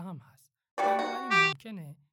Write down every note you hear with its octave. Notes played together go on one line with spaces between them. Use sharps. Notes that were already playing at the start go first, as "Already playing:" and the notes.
G3 F#4 D5
F#4
G4